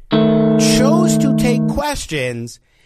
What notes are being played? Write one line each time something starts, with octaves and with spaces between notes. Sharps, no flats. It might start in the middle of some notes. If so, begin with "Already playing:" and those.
D#3 A3